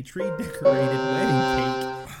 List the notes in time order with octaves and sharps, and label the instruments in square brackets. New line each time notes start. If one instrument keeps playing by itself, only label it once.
[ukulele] A#4 C5
[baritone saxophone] C3 [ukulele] C#5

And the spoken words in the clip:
tree decorated wedding cake,